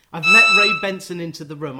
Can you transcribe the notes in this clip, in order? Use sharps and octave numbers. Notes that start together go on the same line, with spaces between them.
E6